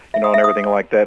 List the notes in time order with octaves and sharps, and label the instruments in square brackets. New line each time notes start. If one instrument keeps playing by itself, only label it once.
[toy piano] E5
D#6
E5
D#6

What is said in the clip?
you know, and everything like that.